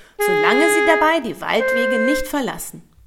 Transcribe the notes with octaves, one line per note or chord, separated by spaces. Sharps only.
G#4
C5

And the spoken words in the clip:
solange sie dabei die Waldwege nicht verlassen.